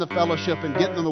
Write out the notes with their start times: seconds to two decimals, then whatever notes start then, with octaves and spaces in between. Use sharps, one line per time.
0.10 G2 C#7
0.75 F#3 D#4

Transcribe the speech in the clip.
the fellowship and getting in the